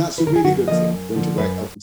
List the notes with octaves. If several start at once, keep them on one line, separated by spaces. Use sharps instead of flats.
B4
A#4
G#4
F#2 F#4
D3 F3 A#3 D#5
F#2
D3 F3 A#3
F#2 B4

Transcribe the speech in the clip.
that's a really good thing to integrate health and